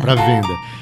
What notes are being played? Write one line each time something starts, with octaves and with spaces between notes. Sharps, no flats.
F4 F#4 A4 A#5
A#5 D6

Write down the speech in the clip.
para venda.